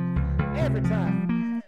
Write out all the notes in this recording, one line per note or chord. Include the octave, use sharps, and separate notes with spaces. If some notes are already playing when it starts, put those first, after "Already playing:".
Already playing: C3 F3
C#2
C#2
C3
F3
G3
A#3